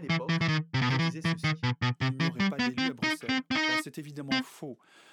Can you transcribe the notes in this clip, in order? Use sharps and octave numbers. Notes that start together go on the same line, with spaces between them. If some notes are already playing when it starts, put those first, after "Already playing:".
E3
E3
E3
D#3
C3
B2
C3
E3
E3
D#3
B2
B2
C3
E3
G3
B3
C4
D#4
C4
C4
D#4
C4